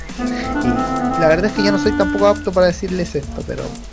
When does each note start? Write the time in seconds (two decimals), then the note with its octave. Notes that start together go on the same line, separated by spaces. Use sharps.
0.18 F2 E3 A3 B3
0.29 B3
0.41 C4
0.52 D4
0.63 B3
0.74 C4
0.86 C4
0.98 B3
1.10 C4
1.54 D4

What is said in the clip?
Y la verdad es que yo no soy tampoco apto para decirles esto, pero